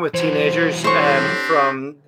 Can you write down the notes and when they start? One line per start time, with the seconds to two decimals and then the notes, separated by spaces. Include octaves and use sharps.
0.14 E3 F#3 C5
0.84 A2 C4 D4 G4 C5 C#6